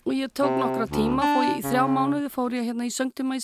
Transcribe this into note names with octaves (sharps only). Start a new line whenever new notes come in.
C3
D2
D4
C#3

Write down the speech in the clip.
og ég tók nokkra tíma, fór í þrjá mánuði fór ég hérna í söngtíma í